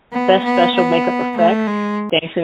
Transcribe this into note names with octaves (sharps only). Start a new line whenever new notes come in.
B3
B3
B3
A3
G#3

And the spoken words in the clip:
Best special makeup effects, Dancing